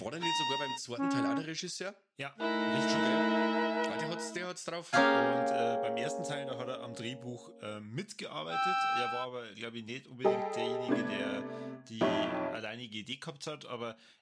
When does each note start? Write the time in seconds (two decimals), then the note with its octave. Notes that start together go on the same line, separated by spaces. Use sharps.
0.21 A#5
0.97 C#4
2.40 A3 D#4 E4 A#4 E5 G#5 F#6
4.93 A#3 C#4 G4 G#4 F5 G#5
8.52 G5 E6
10.24 G3 G#4 A4 D#5 G5
10.88 C3 A3 B3 D4 G#6
12.01 B1 F2 E4 G4 C#5